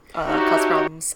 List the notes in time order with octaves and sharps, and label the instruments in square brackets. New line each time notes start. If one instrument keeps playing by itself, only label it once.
[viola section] D4 D#4 F#4 G4 C#5 E5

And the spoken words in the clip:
uh, cause problems